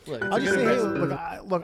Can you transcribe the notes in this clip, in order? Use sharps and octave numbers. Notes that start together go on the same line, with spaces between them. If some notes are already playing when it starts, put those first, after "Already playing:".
G3 F#6
G3 G6
G6
G3 F#6
G3 E6
E3
C#3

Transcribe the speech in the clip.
Look, it's I'll a just good say, hey, look, I, look.